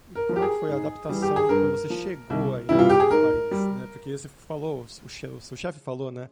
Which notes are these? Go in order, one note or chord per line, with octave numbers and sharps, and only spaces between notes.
A#4
F3
G4
G#4
G#2
E3 G3
G4
G#4
G2 A#4
F3
C2
C3 E3 G3 E4
F4
G4
G#4
G#2 A#4
G3